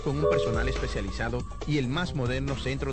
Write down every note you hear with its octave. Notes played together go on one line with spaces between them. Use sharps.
G#4 B4 D5 C#6